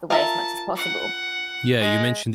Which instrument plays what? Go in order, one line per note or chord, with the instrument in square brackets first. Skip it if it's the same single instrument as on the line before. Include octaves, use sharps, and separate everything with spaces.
[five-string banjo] F4 A#4 E5 [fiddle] A5
[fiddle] F#5
G#3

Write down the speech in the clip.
the way as much as possible. Yeah you mentioned